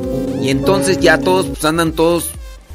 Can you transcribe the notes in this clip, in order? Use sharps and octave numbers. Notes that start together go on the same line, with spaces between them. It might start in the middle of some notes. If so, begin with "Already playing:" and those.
Already playing: C#3 F#3 B3 C4
C#3
C#3
C#3 C#4
C#3
B3